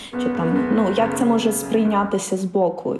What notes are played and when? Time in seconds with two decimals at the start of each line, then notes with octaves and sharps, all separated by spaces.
0.13 F#1 B3
0.35 F#1
0.42 B3
0.55 F#1
0.77 F#1
0.98 C#3 B3
1.20 C#3
1.42 C#3
1.63 F#2
1.85 F#1